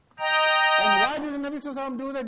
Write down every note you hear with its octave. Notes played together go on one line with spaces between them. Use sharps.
D#5 G5 A#5